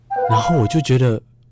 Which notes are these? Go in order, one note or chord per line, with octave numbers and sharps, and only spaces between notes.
G5
B4
F5
B5
F5